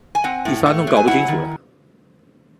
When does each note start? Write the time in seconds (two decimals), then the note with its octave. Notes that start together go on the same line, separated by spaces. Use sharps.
0.15 G#5
0.24 C4 F#5
0.45 A2
0.66 A3
0.87 F#3
0.97 G#5
1.07 E4 F#5
1.28 D#3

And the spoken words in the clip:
以撒弄搞不清楚了。